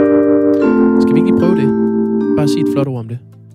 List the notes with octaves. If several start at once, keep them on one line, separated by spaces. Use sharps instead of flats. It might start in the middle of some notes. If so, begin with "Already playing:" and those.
Already playing: D4 G4 A#4 D5
A3 C4 F4 A4
A3 E4 G4
A#3 D4 G4